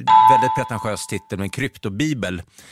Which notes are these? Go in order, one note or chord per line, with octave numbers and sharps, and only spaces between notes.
A5 B5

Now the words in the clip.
väldigt pretentiös titel med en kryptobibel